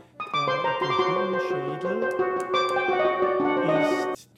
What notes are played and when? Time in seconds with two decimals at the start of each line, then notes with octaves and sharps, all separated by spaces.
0.20 D#6
0.34 D6
0.48 C5 C6
0.64 C5 A#5
0.81 F#4 C6
0.90 D6
0.99 F#4 C6
1.16 C5
1.33 C5
1.50 F#4
1.68 F#4
1.85 C5
2.02 C5
2.19 F#4
2.36 F#4
2.54 C5 D6
2.70 C5
2.76 G5
2.88 F#4 F#5
2.99 D#5
3.05 F#4
3.22 F#4 D5
3.40 D4
3.45 F#5
3.57 C5
3.68 D#5
3.74 D4 F#5
3.83 D#5
3.91 F#4